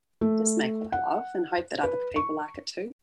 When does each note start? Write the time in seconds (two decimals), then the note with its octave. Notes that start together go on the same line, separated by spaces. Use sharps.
0.21 A3
0.92 F#5
1.83 B4
2.16 C#6